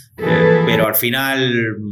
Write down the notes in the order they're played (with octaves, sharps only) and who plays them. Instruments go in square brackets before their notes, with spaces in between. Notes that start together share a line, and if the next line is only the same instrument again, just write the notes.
[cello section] E3 F3 A#3 G#4 A4 B4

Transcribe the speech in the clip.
Eh, pero al final